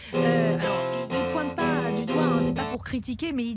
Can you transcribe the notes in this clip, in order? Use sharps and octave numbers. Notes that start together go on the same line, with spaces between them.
E2 C3 F3
C3 F3 C4 E4
F2 D3 F3
E2 B2 G3
E2 C3 F3
D3 A3